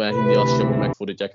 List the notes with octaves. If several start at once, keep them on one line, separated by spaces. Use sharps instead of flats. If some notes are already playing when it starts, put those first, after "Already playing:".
D2 C3 E3 B4